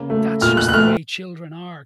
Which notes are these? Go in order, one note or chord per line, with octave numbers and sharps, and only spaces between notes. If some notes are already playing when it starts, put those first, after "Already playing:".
Already playing: C#3 A#3
A3
A#2 F6
F#6
F#6
A3 F6